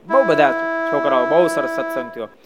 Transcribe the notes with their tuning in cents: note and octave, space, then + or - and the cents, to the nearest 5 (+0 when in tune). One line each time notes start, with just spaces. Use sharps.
E4 -5